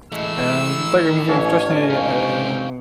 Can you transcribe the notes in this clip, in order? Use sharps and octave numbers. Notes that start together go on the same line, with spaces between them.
E3 G#3 A3 E6
A1 C#4 D4 C#5
C#2 D#4 F5 G5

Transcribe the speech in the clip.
Tak jak mówiłem wcześniej,